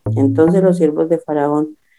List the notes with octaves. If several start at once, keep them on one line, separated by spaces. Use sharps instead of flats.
A2
F3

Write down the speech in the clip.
Entonces los siervos de Faraón